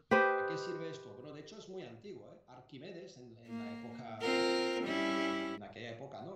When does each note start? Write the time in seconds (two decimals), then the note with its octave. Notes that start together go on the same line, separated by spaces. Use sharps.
0.11 G4 B4 C5 D#5
3.47 A#3
4.21 C4 F4 A#4
4.84 G3 C#4 E4